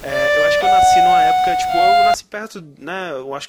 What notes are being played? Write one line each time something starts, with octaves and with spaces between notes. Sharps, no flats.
D5
F#5
F5